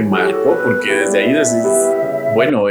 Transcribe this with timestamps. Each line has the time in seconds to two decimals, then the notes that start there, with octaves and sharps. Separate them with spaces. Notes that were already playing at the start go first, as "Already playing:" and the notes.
Already playing: E3 G3 C#4
0.11 G3 C#4 F#4 A4
0.24 G4
0.30 A4
0.50 B2 B4
0.75 B4
0.87 G3 B3 E4 G4
1.01 D5
1.26 B2 E5
1.64 G3 B3 E4 G4
2.01 C#3